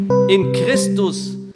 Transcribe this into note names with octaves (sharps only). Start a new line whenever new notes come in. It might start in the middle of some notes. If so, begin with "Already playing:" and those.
Already playing: G3
C3 B4
C3
G3 C5